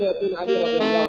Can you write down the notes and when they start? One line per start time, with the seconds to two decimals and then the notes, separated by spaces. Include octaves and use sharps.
0.47 A#3
0.64 A#3
0.80 C3 A3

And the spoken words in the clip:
يكون علي رضي الله